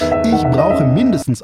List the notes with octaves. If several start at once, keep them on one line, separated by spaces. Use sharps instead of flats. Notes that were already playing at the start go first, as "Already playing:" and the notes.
Already playing: E2 D#3 B4 E5
E5
D#3 F#5
E5
D#5
C#4 E5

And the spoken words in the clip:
ich brauche mindestens